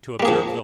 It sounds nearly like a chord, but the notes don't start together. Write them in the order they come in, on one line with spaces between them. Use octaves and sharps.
G3 A#3 G#4 F3